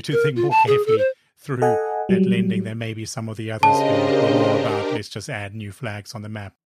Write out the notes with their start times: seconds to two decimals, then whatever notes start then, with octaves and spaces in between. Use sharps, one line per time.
0.12 A#4
0.36 F4
0.51 A5
0.67 G#4
0.86 A4
0.98 C5
1.62 A4 D#5 F#5 G#5
2.09 F#3 G3
3.63 C#3 D4 G4 A#4 C5 D#5 A5